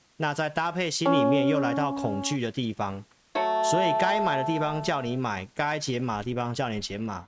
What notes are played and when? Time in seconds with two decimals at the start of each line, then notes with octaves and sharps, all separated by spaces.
1.06 C#4
3.35 F#3 A3 C#5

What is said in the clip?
那在搭配心里面又来到恐惧的地方，所以该买的地方叫你买，该减码的地方叫你减码。